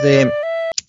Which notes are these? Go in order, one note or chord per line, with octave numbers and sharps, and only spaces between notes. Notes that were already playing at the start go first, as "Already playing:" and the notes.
Already playing: D5
E5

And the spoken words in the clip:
de,